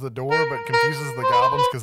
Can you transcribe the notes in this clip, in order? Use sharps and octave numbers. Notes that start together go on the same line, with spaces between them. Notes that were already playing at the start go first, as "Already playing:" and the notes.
A#4
A#4
C5
B4
C5
B4